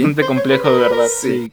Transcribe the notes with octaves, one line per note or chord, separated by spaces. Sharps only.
C5
C#5
B4
A#4
B4
A#4